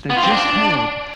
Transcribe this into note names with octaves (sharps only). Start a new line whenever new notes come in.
B3
F4
C4
D4